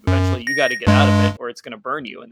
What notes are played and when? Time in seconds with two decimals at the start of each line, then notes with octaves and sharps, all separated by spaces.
0.07 F#2
0.47 A#6
0.87 G2 G#3